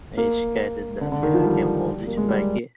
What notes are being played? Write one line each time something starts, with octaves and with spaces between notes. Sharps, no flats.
A#3
D3
D3
D#3
F3
G3
A#3
G#3
G3